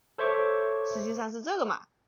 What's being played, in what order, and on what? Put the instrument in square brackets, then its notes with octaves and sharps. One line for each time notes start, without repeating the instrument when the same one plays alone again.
[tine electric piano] A4 C5 C#5 E5 C#6 D6